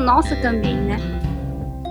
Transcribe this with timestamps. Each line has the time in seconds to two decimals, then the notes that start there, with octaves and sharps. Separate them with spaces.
0.24 G2
0.63 B1 D3 B3
0.97 E3 F3
1.23 F1 C#3